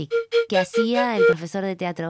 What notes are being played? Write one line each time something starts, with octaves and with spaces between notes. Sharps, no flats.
A#4
A#4
C#5
A#4
C#5
A#4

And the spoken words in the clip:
que hacía el profesor de teatro.